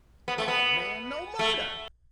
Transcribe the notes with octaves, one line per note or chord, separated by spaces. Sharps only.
B3
A3
B3
A3